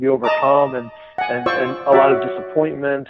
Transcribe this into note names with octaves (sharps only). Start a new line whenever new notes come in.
D#5 A5 A#5 D6
F#5 G#5
F4 C5 D5 C#6 E6
F#4 C#5 D5 E5